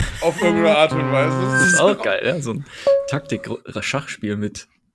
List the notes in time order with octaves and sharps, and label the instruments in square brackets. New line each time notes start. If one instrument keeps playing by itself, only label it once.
[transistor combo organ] G#3
C3
[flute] G6
[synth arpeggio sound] C#5